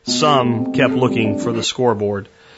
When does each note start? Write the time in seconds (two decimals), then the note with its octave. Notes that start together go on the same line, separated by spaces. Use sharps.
0.07 B2
0.24 G4
0.41 A3
0.58 C4
0.75 C3
0.91 A4
1.08 G3
1.25 D4
1.42 F3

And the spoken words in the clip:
Some kept looking for the scoreboard.